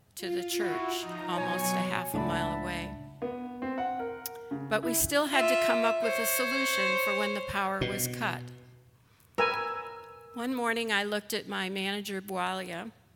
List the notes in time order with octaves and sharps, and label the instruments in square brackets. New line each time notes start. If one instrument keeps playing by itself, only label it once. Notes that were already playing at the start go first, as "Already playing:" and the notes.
[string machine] F4
[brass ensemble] E4 F#4
[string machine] F3 A#5 [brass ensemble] D#4
[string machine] B2 F#3 C#7 [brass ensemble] C#5 G#5
[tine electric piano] C#2 [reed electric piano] A2 D5 B5 [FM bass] D4 [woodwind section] E5 F#5 A5
[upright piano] B3
C4
F#5
A#4
C#3
E4
[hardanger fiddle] F4 E5
C5 C#5
[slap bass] B2
[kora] A#4 [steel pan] B4 G#5 [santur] E6